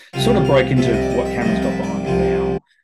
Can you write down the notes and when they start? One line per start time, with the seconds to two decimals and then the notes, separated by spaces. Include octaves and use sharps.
0.13 C2 C3 F3 F5
0.45 F5
0.77 C2 C3 F3 E5
0.93 D#5
1.02 D5
1.10 D#5
1.25 E5
1.41 C2 C3 F3 D#5
1.62 E5
1.83 D5
2.05 C2 C3 F3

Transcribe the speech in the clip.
Sort of broke into what Cameron's got behind him now.